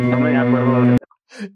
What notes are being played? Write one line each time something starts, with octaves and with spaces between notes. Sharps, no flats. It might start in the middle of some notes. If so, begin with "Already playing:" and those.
Already playing: B2